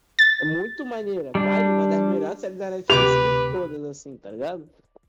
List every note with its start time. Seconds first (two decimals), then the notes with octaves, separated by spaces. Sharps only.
0.19 A6
1.35 G3 D4
2.90 D2 C3 G4 B4 D6 F7